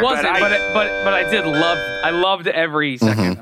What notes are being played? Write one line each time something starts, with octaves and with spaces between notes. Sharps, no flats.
G2 G6 D7
F6 G6 G#6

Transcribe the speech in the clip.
it wasn't, But I- but it, but but I did love I loved every 2nd